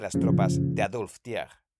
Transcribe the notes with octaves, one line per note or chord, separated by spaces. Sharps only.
F#2 A#2 C#3 F3